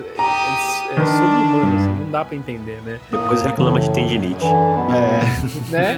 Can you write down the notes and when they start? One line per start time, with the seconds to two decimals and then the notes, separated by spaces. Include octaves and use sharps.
0.19 G4 A#5 D#6
0.97 D#3 D4 B4
1.63 G2
3.13 A2 A#3 D#6
3.58 F#2 A2 C#3 E3
4.42 D3 E3 B4
4.77 B2 B3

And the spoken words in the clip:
é, é, é sobre-humano, assim, não dá pra entender, né? Depois reclama de tendinite. É, né?